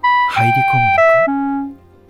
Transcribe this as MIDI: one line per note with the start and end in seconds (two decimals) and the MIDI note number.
0.04 0.28 83
0.37 0.97 79
0.98 1.23 76
1.27 1.71 61